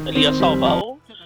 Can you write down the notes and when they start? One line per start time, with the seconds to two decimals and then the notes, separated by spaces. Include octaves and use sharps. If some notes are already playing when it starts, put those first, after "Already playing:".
Already playing: D#3
0.15 D#3 C4
0.40 F2 G3
0.65 F3